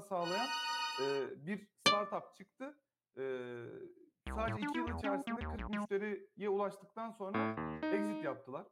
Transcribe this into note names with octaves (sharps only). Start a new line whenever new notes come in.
A#5 D#6 F#6
D5
C2
A2
D4
E4
E2
C#4
A#3
D#2
A#1
G#3
A2
D#2
D#4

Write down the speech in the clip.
sağlayan e, bir startup çıktı. E, sadece iki yıl içerisinde 40 müşteriye ulaştıktan sonra exit yaptılar